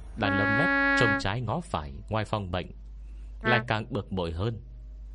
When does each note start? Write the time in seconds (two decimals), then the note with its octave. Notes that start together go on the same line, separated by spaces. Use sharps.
0.21 C#4
3.45 A3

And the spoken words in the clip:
Đang lâm lét trông trái ngó phải Ngoài phòng bệnh. Lại càng bực bội hơn.